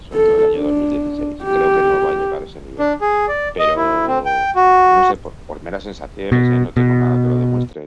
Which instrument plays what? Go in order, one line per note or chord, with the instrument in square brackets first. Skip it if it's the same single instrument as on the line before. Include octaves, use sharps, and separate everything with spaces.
[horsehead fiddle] A4
D4
G4
[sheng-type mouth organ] D4
G#4
D5
D#5
E4
C4
G5
F#4
[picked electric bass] B2
B2